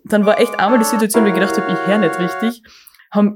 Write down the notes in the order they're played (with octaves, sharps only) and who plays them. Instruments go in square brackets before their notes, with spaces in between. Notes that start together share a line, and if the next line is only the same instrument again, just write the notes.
[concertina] G#3 D6
D4 A4 C#5
[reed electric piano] E4 G4 A#4 [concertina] F#4 C#5 F5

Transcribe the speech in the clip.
dann war echt einmal die Situation, wo ich gedacht habe, ich höre nicht richtig, haben